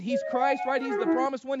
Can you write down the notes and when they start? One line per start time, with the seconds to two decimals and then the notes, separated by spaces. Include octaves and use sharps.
0.09 C#5
0.21 D#5
0.32 F#5
0.44 G#5
0.56 F#5
0.79 A#4
0.87 G#4
0.97 F#4
1.05 E4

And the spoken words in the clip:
He's Christ, right? He's the promised one.